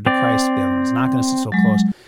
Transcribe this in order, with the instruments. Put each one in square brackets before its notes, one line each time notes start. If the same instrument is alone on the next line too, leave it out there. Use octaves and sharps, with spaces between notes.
[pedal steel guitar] C4 D5
[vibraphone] F#3 G#3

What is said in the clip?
to christ the other one's not going to sit so close.